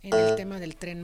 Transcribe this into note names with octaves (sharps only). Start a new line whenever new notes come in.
A2